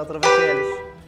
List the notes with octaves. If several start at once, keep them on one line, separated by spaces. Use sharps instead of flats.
G4 B4